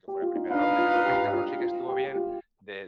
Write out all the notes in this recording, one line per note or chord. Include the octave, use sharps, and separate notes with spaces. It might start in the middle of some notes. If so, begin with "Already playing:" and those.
G4
F4
D#4
D4 D#4 B4 F5
F4
F4
G4
G4
F4
F4
G4
G4
F4